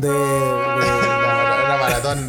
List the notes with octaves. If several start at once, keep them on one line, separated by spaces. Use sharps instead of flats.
C#4